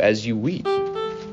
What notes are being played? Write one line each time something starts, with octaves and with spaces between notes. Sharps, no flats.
G4
A4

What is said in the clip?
as you weep.